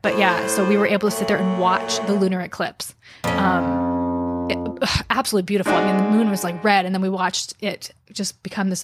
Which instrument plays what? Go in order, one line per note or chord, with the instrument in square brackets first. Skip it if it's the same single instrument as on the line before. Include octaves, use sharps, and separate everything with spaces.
[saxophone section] A2 C5
A#2 F#3 A3
[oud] F2 C#4
[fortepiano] G#3 C4 D4 D#4 F#4 G#4